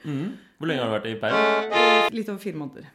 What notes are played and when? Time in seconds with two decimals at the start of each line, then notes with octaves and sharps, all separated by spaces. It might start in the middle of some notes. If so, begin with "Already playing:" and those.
1.30 G#3 A3 C#4 F#5
1.71 F4 G#4 A4 D#5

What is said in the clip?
Mm. Hvor lenge har du vært i perm? Eh, Litt over fire måneder.